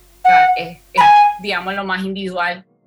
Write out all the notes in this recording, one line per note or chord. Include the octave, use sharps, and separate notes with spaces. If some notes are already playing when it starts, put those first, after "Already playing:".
F#5
B5
G#5